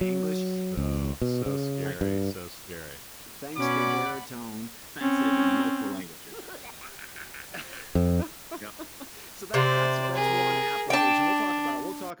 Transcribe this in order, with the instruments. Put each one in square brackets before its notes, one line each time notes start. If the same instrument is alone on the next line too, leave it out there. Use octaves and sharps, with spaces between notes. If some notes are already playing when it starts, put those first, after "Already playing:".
[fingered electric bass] F#3
C#2
B2
C#3
G2
[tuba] B2 [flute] C#4 [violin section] D5 F#5 B5 [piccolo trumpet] D6
[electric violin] C4 C#4
[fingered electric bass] F2
[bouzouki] C3 [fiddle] C5 D5
[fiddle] G#4 A#4
[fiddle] D4 [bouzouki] G5 A5